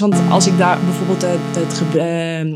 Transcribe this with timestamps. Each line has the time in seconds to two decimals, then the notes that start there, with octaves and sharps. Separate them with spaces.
0.12 C#3 F3 A3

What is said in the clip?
Want als ik daar bijvoorbeeld het, het eh,